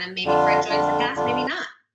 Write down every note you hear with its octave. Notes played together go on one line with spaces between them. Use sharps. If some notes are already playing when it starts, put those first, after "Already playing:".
F2 D3 G3 D4 F4
F2 D3 G3 D4 F4
F2 D3 G3 D4 F4